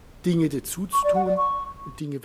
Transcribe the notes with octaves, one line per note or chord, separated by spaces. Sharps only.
C#6
D5
F#5
D5
C#6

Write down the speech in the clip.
Dinge dazu zu tun und Dinge